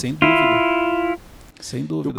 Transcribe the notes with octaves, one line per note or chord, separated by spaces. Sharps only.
E4 F4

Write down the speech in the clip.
sem dúvida. Sem Então, dúvida.